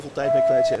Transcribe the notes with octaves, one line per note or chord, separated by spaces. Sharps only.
E5